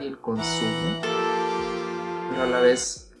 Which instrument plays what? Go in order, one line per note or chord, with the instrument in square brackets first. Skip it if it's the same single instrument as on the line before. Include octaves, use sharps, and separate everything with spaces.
[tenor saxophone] E3 [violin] F#5 A#5
[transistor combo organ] F3 [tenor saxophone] A#3 [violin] G4 [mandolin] A4
[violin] F#5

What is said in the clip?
y el consumo, pero a la vez